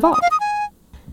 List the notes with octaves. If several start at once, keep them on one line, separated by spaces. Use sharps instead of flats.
G#5
D#6
F5
D#6
G#5